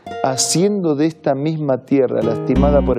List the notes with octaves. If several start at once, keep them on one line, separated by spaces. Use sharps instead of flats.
A#4 F5
D#3 G#4
B1 F#3 C4